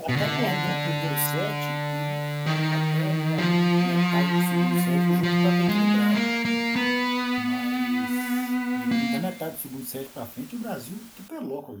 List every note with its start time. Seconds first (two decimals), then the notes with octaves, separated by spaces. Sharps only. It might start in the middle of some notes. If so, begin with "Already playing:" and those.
0.09 B2
0.17 D3
2.46 D#3
3.38 F3
5.23 F3
5.69 G#3
6.14 A#3
6.45 A#3
6.76 B3
8.91 A#3